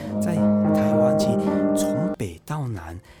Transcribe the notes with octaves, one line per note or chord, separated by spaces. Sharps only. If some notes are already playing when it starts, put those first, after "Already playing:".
Already playing: G#1 A#3
G#2
G#2
D#3
D#3
G3
D4